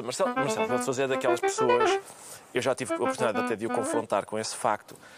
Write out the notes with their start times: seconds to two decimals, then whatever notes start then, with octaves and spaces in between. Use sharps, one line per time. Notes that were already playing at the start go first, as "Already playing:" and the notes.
0.25 B3
0.36 C4
0.47 A3
0.58 A3
0.69 B3
1.13 C4
1.28 F4
1.43 G4
1.58 A4
1.69 B4
1.80 A4
1.85 F4
1.90 G4
2.90 E4
3.05 C4
3.19 A3
3.34 B3
3.69 B3
3.78 C4
3.87 E4
3.93 D4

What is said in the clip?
Marcelo, Marcelo Rebelo de Sousa é daquelas pessoas, eu já tive a oportunidade até de o confrontar com esse facto,